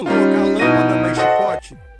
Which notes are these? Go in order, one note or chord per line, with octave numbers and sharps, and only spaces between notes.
G3 C#4 D#4 F4
B2 D#4 E4 F#4 A#6 D#7
F#4 A4 C5 D#5 F#5